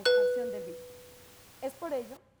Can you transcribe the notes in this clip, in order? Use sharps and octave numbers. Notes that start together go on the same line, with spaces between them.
B4 F#6